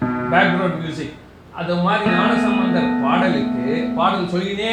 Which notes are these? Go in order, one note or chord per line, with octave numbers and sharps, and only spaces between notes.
B2
A3 B3 D#5 G#5